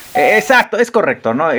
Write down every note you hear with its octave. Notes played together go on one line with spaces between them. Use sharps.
F#5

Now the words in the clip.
Eh, exacto, es correcto, ¿no?